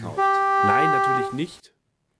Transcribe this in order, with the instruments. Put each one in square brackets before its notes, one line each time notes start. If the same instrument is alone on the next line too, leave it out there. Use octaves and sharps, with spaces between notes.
[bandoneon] G4